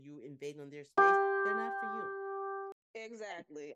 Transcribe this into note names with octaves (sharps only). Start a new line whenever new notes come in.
G4 C6